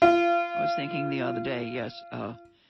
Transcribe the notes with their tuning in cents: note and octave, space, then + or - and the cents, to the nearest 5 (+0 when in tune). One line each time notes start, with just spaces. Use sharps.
F4 -30